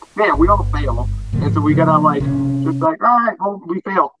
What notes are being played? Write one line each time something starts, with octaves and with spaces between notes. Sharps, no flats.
G1
G#2 D3 F3 A3
C#3 F3 A#3
C3 C#4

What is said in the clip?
man, we all fail, and so we gotta like just like, all right, well, we fail.